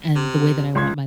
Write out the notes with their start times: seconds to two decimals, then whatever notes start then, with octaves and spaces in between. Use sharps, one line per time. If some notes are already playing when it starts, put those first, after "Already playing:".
0.15 C3
0.75 C#2 C6 G#6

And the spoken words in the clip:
and the way that I want my